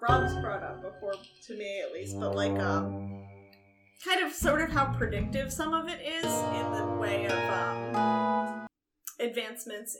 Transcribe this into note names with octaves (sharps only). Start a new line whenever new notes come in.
G1 F2 C#3 F#4 G6
G2
D#3 B3
A#1
E2
E3 G#3
G2 A#2 A#3 D#5
A#4 G#5
A3 G#4 B4